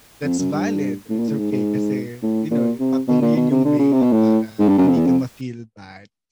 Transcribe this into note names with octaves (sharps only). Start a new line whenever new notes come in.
F2
F#2
G2
A2
A#2
A2
G#2
G#2
A2
A#2
C3
B2
A#2
B2
C3
D3
C#3
C3
B2
A2
G#2
G2
F#2
F2
E2
F2